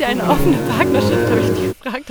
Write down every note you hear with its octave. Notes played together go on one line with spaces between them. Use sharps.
G#3
F#3
F3
D#3
C#3
A#2
F#2
G#2
A#2
G#2
F#2
G#2
F#2